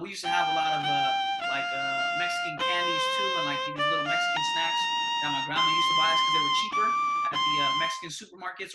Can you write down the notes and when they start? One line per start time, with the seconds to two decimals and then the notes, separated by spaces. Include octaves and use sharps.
0.24 G5
0.83 G5
1.41 F5
2.59 C5
3.77 D5
4.07 F5
4.37 A#5
5.55 C6
6.72 D6
7.33 C6